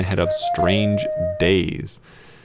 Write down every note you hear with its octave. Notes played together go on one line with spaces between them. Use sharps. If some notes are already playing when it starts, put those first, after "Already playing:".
D#5
F5
F5
D#5
C#5
D#5